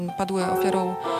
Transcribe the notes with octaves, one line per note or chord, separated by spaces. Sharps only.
G5
F#3 F#4 C5
G#4 G5 E6
A4 G5 A#5
A#3 E4 C5 A5